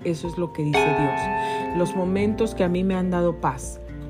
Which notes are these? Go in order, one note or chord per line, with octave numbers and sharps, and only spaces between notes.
C3 G#4 F#5 G#5 A5